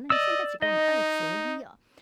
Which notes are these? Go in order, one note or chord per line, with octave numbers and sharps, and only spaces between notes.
D5 D#5 E6
D#4 D#5